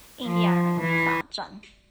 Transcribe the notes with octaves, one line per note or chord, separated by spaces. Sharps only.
F3
E3